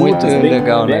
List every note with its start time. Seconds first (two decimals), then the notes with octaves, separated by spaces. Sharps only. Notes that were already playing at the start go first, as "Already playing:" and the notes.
Already playing: G5
0.11 F2
0.35 B3
0.58 D3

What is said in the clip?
é muito bem, legal, bem né?